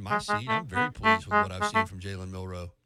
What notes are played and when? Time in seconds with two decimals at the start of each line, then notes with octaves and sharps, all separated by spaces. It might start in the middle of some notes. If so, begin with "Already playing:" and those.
0.11 G#3
0.29 G#3
0.48 A3
0.75 B3
1.05 A3
1.32 G#3
1.61 G#3
1.75 A3